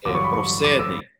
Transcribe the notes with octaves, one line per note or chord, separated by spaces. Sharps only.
A1 G2 D3 F#3 D6
C#6
B5
C#6
D6
E6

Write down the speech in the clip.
é, procedem